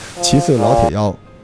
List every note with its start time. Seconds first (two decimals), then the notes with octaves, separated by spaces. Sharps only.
0.17 F3
0.58 A#2